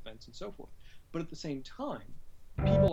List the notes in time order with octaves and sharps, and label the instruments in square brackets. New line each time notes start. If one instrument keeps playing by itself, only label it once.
[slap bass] F#1 D#2 [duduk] G3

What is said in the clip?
events and so forth. But at the same time, people